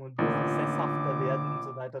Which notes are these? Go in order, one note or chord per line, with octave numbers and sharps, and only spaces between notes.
A1 A#2 D3 D#3 D6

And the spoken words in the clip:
und ein bisschen sesshafter werden und so weiter